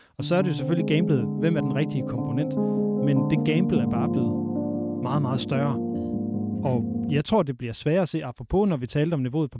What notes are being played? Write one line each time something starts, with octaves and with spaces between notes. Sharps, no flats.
D3
D3
C4
G#3
G#3
D3
G#3
D3
D3
C4
D3
C4
G#3
G#3
C4
D3
A#3
A#3
G#2
F3
D4
D4
D4
F3
D4
G#2
G#2
A#3
F3
D4
G#2
G#2
F2
A#3
A#3